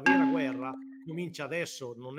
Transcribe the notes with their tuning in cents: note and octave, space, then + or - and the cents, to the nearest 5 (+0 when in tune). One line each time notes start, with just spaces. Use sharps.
C4 +40